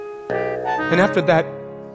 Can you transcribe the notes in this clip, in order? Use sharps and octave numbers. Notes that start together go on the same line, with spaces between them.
B1 G4
F#5 A5 A#5
D#4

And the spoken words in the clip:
And after that,